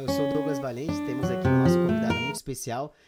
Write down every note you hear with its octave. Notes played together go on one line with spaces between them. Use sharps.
C#4
D4
F#3
C3
F3
A3
A#4